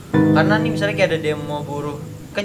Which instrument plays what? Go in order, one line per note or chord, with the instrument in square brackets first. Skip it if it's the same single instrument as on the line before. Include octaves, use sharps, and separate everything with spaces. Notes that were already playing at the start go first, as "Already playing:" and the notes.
[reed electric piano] G#2 C3 D#3 B4 A6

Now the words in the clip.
Karena nih misalnya kayak ada demo buruh, kan